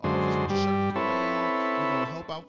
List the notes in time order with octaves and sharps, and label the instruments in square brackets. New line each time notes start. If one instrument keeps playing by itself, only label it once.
[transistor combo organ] F#2 D3 G#3 C5
G2 G3
C4 E4 A4 B4 C#5